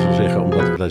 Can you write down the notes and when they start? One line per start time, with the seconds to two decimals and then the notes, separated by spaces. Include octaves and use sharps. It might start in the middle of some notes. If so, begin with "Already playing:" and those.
Already playing: C3 F3
0.52 G#4
0.59 B2 B4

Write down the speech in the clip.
zal zeggen, omdat we daar